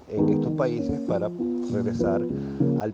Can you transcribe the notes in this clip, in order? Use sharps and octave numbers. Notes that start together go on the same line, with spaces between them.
D#3 G#3 B3 D#4
D#3
A#3 C#4
F3
B3 F4
A#2
F3 B3 F4 B4
C#2
C#3 F3 A#3